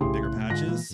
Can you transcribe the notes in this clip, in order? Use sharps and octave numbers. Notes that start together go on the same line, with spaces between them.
B1 A2 C#3 G4 G#4 C6
F#6
E1 B2 A3
G#2 D3 G#3 F4 F#6 A#6
A#2 E3 A#3